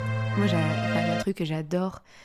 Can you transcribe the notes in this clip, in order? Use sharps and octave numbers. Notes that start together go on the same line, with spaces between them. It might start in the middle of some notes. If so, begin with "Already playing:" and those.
Already playing: A2 C5
D#5
F5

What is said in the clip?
moi, enfin, il y a un truc que j'adore